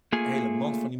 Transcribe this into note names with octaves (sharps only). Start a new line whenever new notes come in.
A3 A#3 F4 G#4 G#5